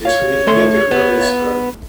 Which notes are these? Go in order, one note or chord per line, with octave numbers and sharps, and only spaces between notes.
C#5 F5
A3 A4 C6
B3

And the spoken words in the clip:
Если их нет, их надо искать.